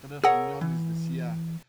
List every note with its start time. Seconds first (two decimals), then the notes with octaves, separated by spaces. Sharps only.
0.24 G#4 A#4 C#5 F#5 E6
0.61 E3